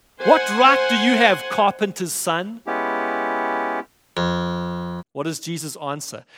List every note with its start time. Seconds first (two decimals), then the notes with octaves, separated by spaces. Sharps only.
0.21 C5 F#5 G#5
2.67 G#3 B3 C#4 E4 G4
4.17 F2